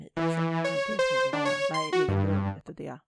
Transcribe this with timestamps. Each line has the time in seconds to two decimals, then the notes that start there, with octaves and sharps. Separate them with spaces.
0.17 E3
0.64 C#5
0.99 C5
1.33 D4
1.45 C#5
1.74 C6
1.92 F#4
2.08 G2